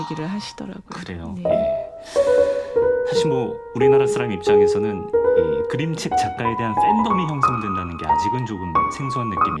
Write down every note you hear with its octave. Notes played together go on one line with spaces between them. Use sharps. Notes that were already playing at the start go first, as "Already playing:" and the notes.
Already playing: A#5
D#5
E5
C#5
B4
C#5
A#4
B4
A#4
G#4
G#4
A#4
B4
A#4
F#5
B5
G#5
A#5
B5
C#6
D#6
A#5
C#6
C#6
D#6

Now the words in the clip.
얘기를 하시더라고요. 그래요. 네. 예. 사실 뭐 우리나라 사람 입장에서는 이 그림책 작가에 대한 팬덤이 형성된다는 게 아직은 조금 생소한 느낌이